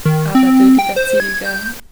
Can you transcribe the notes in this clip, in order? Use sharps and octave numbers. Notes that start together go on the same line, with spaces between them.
D#3
C4
G5
C5
G#6
G6